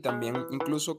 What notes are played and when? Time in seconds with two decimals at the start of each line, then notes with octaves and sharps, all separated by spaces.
0.09 G#3
0.35 E3
0.60 E3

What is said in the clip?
también incluso